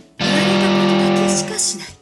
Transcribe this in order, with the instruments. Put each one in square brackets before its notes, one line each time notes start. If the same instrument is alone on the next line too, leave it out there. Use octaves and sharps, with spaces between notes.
[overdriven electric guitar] G3 F4